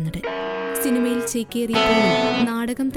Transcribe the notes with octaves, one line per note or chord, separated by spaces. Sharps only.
A#4 E5
B1 C3 B3 A4 E5